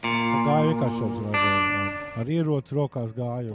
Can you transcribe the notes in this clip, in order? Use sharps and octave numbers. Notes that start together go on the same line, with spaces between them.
A#2
D4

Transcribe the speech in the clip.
kad gāja vienkārši ar, ar, ar, ar, ar ieroci rokās gāja.